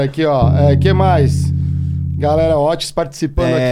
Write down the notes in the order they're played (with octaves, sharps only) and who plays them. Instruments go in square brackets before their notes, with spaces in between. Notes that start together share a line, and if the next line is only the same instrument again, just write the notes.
[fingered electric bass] F2 C#3